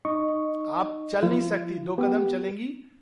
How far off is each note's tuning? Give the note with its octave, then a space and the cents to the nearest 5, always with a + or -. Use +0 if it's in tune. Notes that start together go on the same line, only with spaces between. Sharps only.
D#4 -15 D#5 -10 C#6 +0
F3 +0 F4 -40
B3 +0 G4 +0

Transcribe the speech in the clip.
आप चल नहीं सकती, दो कदम चलेंगी,